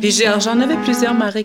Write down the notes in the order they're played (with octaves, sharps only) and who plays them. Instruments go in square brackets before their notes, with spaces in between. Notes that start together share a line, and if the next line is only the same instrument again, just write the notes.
[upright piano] G#3 [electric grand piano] A3
[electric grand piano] B3
[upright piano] G#3
[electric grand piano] B3
B3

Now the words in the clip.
Puis j'en avais plusieurs maris